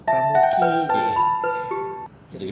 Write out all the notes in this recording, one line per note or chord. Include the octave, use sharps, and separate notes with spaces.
E5 A5
E5 F#5
G5
F#5
B4 G5
B4 A5
B5
B4
G4